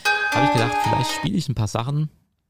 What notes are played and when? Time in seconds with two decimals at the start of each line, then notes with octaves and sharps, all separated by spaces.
0.05 G#4 G6
0.32 D4
0.58 G#4
0.84 D#4
1.09 D#4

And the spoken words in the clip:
habe ich gedacht, vielleicht spiele ich ein paar Sachen,